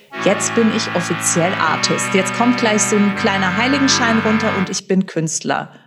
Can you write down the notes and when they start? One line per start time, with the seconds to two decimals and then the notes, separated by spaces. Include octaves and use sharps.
0.12 A2 E3 A3 C#4 F#4
1.62 B2 G3 B3 F#4
3.12 G2 D3 G3 B3
3.88 E4 G4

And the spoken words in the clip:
jetzt bin ich offiziell Artist. Jetzt kommt gleich so ein kleiner Heiligenschein runter und ich bin Künstler.